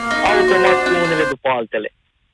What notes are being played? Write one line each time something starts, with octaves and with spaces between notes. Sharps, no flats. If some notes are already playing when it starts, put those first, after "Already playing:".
Already playing: A#3
D#4
F#4
C5
D4
D4
C5